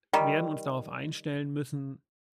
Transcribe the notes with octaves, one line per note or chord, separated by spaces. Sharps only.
D#3 G3